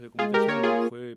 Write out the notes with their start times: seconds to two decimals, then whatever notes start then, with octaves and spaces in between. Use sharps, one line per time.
0.19 G#3 F4 G#4
0.34 G4 A#4
0.48 A#3 A#4 C#5
0.63 F4 G#4